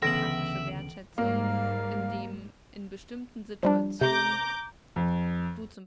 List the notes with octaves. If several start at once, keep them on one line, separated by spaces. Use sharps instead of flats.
D2 C#3 E3 B3 E5 A#6 D7 F#7
G#2 G3 G#3 A#3 F5
F3 G3 D4
C3 A#5 D6 G6
F2